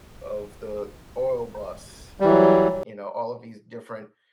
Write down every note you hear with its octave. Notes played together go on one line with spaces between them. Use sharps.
E3 F#3 G3